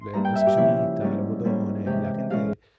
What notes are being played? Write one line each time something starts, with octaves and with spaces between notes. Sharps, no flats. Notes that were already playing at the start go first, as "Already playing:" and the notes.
Already playing: C6
G2 G3 A#3 A#5
G5
E5
G4
C#3 F3 A#3 C#4 E4
G#2 G3 A#3 C#4
G#2 G3 A#3 C#4
C3 E3 G#3 C#4 G4
E3 G#3 C#4 F5